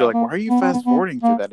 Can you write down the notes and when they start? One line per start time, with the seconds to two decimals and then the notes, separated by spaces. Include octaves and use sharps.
0.13 A#3
0.50 B3
0.61 C4
0.73 B3
0.86 B3
1.23 A#3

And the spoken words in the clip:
were like, "Why are you fast forwarding through that?